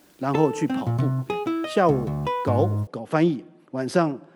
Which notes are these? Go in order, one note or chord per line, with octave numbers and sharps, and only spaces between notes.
A4
C4
A#2
C3
G#4
E4
D#5
C#2
D2
B4
G#2